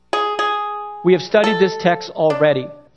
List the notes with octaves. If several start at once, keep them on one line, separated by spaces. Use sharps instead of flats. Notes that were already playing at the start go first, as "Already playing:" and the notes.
G#4
G#4
A4
D4